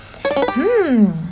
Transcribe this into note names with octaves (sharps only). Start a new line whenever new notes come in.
C#5
D5
C#4
B4
G4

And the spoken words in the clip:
Hmm,